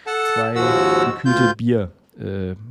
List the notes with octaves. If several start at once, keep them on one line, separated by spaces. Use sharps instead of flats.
A4 F#5 A5
D#2 G#2 F3 F#4 F#5 E6
D2 F4 G6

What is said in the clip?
zwei gekühlte Bier äh,